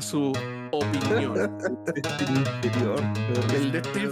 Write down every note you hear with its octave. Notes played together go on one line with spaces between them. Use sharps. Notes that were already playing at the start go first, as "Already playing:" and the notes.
Already playing: G#2
B2
G#2
F#2
A2
G#2
E3
D3
F#3
E3
C#3
B2
A2
F#2
G#2
G#2
A2
G#2
A2
B2
C#3